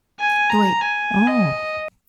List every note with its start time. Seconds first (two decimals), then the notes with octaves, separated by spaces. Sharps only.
0.20 G#5
0.50 A#5
0.81 G#5
1.27 D#5